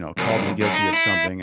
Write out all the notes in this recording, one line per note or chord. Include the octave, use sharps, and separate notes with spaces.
C2 F#2
F#2
D#4
E4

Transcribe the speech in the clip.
know call them guilty of something